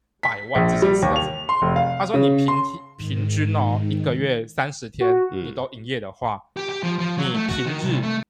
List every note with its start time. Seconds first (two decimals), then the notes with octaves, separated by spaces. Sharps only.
0.23 B6
0.55 A#1
0.82 G3
1.02 D#2
1.16 F7
1.49 C6
1.62 F1
1.76 F5
2.14 C#3
2.48 C6
2.97 G#2 D#3
5.00 F#4
6.57 G4
6.69 G4
6.83 F3
6.99 F3
7.18 F#3
7.34 A3
7.49 F#4
7.66 D#3
7.84 C2
8.03 A3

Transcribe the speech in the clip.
百万这件事要怎么来？他说你平平平均哦，一个月三十天你都营业的话，你平日